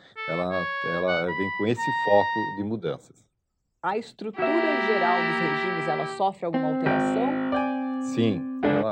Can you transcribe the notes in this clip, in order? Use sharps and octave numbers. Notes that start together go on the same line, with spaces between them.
A4
C#5
F#5
B5
A#5
A#3 E4 F#4 G4 E5 A#5
C4
G#1 G5
D5 G5 G#5
C#2 D3 D4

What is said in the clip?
ela, ela vem com esse foco de mudanças. A estrutura geral dos regimes, ela sofre alguma alteração? Sim, ela,